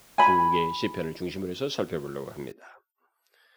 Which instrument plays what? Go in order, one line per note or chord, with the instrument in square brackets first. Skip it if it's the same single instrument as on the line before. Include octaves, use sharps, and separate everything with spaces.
[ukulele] G#5 B5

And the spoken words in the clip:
두 개의 시편을 중심으로 해서 살펴보려고 합니다.